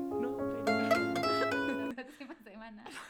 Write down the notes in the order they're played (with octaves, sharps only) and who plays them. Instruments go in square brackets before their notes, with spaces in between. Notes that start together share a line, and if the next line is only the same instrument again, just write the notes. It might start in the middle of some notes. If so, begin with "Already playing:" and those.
Already playing: [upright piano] C#4 F4
G#4
C#4
[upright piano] A3 [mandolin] F5
[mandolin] E5
[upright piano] F4 [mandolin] F5
[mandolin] F5
[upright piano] G#4 [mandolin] E5
[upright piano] C#4 [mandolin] B4